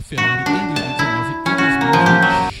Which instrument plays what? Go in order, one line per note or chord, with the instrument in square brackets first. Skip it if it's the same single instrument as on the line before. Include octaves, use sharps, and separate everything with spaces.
[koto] F#4
D4
A5
E4
C#4
F#4
A#3
F3
G4
F#3